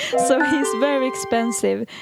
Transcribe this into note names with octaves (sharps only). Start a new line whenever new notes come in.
C4 B4 D#5 F5
A5 F#6 A6
G4 A4 C6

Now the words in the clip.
so he's very expensive